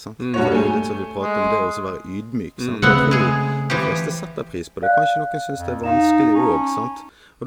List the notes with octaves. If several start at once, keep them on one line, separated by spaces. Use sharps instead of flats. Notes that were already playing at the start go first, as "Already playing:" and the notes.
G2 F#4 C#5
A3 G#5
G#3
C#3 A3 B3 C4 F#5
G#3 G#4
E3 F3 G4
D5 F5 F#6
F2
D#4 F5 E7
C#4 A5 A#5